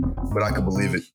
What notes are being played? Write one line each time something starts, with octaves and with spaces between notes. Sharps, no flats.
D#1
F1
G#2
C2
C3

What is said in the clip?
but I could believe it.